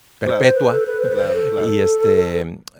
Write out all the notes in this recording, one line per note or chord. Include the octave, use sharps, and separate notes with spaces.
C5
C5
B4
A4
B4
C5
B4
C5
A4